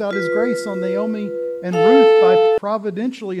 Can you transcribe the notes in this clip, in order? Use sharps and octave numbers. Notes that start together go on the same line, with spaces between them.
F4 B4
A4 F5